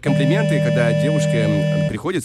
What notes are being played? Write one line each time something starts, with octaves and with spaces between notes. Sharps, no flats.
D#3 G3 D5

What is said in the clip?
комплименты, когда девушка приходит